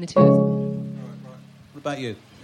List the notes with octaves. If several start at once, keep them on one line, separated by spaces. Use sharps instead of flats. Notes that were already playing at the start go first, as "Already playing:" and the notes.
C#3 F3 G#3 C#5